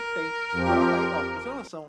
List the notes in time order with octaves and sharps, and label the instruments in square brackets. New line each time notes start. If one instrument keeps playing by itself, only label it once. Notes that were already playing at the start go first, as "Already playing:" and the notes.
Already playing: [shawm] A#4
[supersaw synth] F2 F3 C4 G4